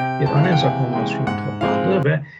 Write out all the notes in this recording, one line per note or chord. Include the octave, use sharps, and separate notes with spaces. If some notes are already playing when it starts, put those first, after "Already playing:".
Already playing: C3 G5
E3 G#3 C#4 A5
F5
F#5
G5
C3 G#5
E3 G#3 C#4 G5
G#2 F#5
F3 G#3 C4 F5